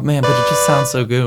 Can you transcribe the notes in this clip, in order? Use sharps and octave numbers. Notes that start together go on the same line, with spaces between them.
B4 D5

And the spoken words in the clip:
man, but it just sounds so good